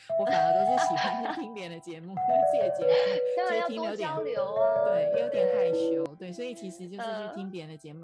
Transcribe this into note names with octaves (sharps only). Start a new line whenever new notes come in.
E5
F#5
E5
F#5
G5
B5
F#5
E5
D5
C#5
B4
A4
C#5
E5
D5
D5
C#5
B4
B4
E4